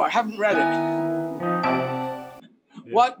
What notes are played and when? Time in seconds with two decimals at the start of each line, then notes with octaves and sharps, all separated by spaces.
0.51 D#3 B3 E4 G#5
1.40 F3 C4 D#4
1.63 C3 D5 E5 F#5 A5 D7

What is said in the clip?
I haven't read it. Yeah. What?